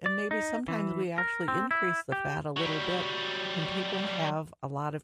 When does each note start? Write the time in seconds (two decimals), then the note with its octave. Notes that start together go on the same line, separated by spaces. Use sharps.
0.06 D5
0.31 D#4
0.68 E3
1.18 A#4
1.48 C4
1.71 E4
2.12 G4
2.57 F#3 G3